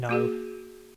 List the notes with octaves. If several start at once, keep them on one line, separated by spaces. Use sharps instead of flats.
A#3 F#4 G#4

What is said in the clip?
know,